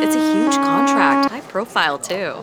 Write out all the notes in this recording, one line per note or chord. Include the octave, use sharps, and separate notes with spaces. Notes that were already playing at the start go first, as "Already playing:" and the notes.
Already playing: D#4
C#4